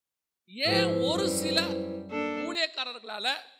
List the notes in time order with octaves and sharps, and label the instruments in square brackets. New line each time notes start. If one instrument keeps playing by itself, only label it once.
[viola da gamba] G#2 F3 [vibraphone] E4 B4 C5
[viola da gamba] F#2 G3
A#3 D4 A4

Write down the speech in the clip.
ஏன் ஒரு சில ஊழியக்காரர்களால்